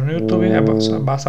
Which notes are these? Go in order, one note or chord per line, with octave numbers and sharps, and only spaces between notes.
A2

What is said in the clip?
no YouTube, é basta